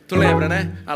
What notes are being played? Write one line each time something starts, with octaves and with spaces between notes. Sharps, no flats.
F#2 E3 C#5
G#4
B4